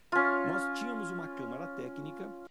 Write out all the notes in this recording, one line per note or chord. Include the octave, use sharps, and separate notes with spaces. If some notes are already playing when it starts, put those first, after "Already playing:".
C#4 F4